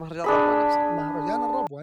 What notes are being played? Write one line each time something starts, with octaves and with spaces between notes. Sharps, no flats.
D4 G#4 B5